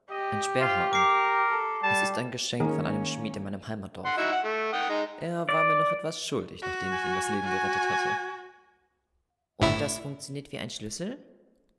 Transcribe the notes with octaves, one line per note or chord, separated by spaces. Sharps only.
G4 D#5
F4
A#4 D6 C7
A4
G3 A5
D#3 A#3 C#4 G#4 A#4
F#5 C6
D#4 E4 F#4
F#5
A3
F#5 G5 D#6
G#3 D#4
D5
F#4
G#5
F#4
G1 A2 E4